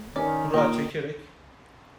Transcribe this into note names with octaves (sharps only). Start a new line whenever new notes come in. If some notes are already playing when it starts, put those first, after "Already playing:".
D#3 C#4 D5
A#2 A#4 D#5 G5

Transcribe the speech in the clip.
kura çekerek